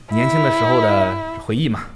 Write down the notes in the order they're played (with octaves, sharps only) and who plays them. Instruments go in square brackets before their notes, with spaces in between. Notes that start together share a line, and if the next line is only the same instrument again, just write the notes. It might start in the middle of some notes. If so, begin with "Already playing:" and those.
[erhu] E4